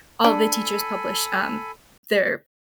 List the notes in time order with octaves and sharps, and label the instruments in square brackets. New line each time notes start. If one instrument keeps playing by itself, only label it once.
[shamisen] D4 [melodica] A4 G#5 B5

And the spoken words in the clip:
all the teachers publish um, their